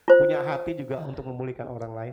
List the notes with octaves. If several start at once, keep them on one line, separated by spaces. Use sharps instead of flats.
F4 C5